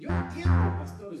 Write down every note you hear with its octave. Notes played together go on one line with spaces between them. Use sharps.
F2
F2